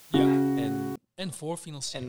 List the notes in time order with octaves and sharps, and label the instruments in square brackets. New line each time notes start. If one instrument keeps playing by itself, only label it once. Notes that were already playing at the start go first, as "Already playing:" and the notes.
[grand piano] C#3 F#4